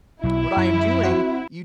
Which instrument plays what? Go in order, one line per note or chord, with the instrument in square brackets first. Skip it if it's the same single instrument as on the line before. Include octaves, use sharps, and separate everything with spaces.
[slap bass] B1 F#3 [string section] E4
[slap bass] F#2
[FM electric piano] C4 F#4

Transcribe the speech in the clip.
What I am doing you